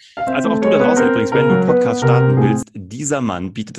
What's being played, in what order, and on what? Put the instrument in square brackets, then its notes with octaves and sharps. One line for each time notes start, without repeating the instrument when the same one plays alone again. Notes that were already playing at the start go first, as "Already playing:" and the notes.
[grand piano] F5
C4 E5
A3
G#3 C#5
B3
C4 A#4
C4
C#3 A#4
F#3
B3 B4
B3
C3 A#4
C4
A2 G#4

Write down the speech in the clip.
Also auch du da draußen übrigens, wenn du einen Podcast starten willst, dieser Mann bietet